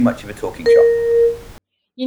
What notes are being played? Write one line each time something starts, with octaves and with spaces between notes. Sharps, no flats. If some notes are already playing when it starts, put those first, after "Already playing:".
A#4